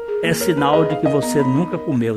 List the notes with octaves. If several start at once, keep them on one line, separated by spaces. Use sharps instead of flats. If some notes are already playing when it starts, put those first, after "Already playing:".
Already playing: A#4
G#4
A#3
A#4 C#5
D#4 B4
G#4 D#5
D#4 F5
A#4 D#5
B3 A#5
C#5 B5
D#4
A#4